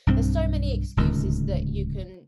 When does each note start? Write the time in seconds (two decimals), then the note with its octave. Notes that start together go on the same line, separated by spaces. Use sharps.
0.07 B1 G2 G#3 C4
0.97 D1 C#2 D#3